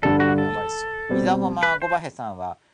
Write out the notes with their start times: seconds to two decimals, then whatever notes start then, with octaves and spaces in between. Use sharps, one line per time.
0.02 G2 D3 G3 D4 A4
0.20 F#4
0.38 A4
1.09 B2 G3 C4
1.63 B4
1.82 C5